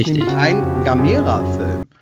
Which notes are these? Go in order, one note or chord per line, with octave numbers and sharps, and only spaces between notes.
F4
C#3 F#4
G4
F2
G4
F#2 G#4
F#3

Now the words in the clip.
ist nämlich ein Gamera-Film.